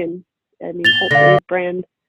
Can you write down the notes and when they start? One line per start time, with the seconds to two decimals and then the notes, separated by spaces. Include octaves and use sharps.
0.85 A6 F7 G7
1.11 D3 F5 A#6